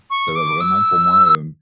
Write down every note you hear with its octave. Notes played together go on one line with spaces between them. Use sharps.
C#6
D6
E6